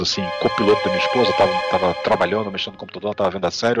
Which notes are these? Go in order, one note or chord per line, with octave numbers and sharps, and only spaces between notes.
C5 D5 G#5 C6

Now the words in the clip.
assim, copiloto da minha esposa, tava, tava trabalhando, mexendo no computador, tava vendo a série,